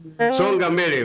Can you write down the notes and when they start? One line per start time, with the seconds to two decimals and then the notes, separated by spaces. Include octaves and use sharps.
0.20 A#3
0.30 C4